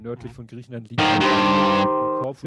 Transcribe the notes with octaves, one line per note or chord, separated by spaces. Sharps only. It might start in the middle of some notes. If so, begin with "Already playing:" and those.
G#2 D#3 F3
G2 G4 C5